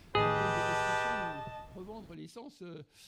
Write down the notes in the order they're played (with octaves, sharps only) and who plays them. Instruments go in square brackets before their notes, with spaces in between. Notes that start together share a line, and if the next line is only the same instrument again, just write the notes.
[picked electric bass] A1 A2 D#3 [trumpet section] G4 B4 [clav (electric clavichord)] G#4 [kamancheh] D#5 A5